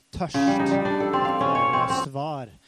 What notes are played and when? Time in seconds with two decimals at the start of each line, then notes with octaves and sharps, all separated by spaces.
0.34 C#3
0.47 G3
0.59 D#4
0.71 G3
0.85 D4
1.00 A4
1.13 C4
1.25 F5
1.41 C#4
1.55 C#5
1.73 C4
1.90 C4